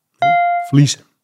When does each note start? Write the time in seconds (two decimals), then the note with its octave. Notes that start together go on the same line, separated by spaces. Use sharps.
0.22 F5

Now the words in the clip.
Verliezen.